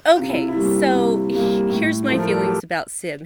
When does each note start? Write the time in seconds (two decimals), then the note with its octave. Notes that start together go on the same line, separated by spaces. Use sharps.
0.18 C3 F4
0.29 E4
0.48 E4
0.56 G3 A#3
0.94 C3
1.32 G3 A#3
1.70 A2
2.08 F3 A3 C5
2.19 A#4
2.28 A4
2.37 G4